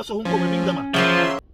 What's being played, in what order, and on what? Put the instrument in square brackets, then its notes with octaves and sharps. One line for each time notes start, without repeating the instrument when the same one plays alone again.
[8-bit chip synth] F3 [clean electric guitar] C#4
[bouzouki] C#3 F#3 A#3 [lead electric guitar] F3 [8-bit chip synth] E5 C6